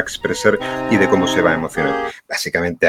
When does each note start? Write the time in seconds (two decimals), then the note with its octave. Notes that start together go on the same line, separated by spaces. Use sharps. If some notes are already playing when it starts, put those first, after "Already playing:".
0.20 B4 A#5
0.60 C3 C4 D#4 G#5 A#5
1.76 A#3 C#4 G4 G#4 G6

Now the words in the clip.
a expresar y de cómo se va a emocionar. Básicamente